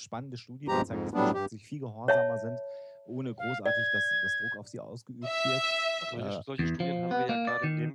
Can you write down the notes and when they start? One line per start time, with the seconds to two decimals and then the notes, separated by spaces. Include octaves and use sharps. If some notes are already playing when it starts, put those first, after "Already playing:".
0.68 G2 B2 F3 G#3 G4 A#5
0.86 F2 G#2
1.14 A2 F#3 G3 B3 D4
1.34 G2 G4
2.08 C#5 E5 A5
3.39 F5
3.66 D5 G#6
5.26 E5
6.59 E2
6.80 F3
7.11 B3
7.29 A#3
7.47 D5
7.64 D#3